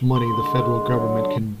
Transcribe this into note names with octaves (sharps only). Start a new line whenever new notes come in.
D3 C6
G#3
D3
F#3
D4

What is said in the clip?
money the federal government can